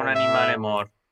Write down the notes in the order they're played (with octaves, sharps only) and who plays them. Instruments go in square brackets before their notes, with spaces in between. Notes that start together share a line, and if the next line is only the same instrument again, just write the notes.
[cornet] E5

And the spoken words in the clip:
un animale morto.